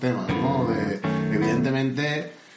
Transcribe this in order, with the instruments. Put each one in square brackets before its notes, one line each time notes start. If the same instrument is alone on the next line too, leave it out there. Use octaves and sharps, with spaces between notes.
[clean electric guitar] F#2 D3 F3 A#3 B3
F#2 D#3 F#3 A3 C#4
B3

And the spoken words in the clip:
temas, ¿no? De, evidentemente,